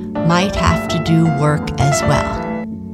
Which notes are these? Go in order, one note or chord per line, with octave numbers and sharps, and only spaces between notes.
A#1 D4
A#1 C5
D5
G3 E5
A#1 E5
A#2 E5
A#2 F5
E2 F5
E2
D3
F3 F5
E5
G2 D5
G2 E5
E3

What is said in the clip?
might have to do work as well.